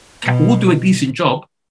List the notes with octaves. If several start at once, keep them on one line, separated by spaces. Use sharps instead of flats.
B2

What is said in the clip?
will do a decent job,